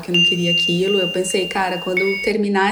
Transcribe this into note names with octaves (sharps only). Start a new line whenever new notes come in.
F7
C#7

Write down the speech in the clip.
que eu não queria aquilo. Eu pensei, cara, quando eu terminar